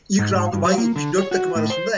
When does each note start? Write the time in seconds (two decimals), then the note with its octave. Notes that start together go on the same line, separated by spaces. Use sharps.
0.19 G#2
0.34 G#2
0.53 G2
0.65 F#3
0.78 A#3
0.96 D3
1.18 C#5
1.31 F#4
1.55 A2
1.70 C5